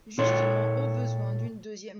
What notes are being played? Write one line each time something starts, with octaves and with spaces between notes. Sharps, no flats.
A#2 A4 C#5 C6